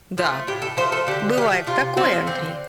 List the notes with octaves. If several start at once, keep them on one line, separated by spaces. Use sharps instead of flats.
F3 A3 F4
A2 G4
A4
F3 A3 C5
A4
D3 G4
F3 A3 G4
C3 F4
F3 A3 C4
D3 C4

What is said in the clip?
Да. Бывает такое, Андрей.